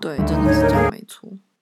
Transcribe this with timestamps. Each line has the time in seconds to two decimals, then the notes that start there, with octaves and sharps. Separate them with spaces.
0.18 D2 G3 E5
0.31 D#4
0.46 G#2 D4 C#5
0.62 A#4
0.74 G3 A#3 G#4 F5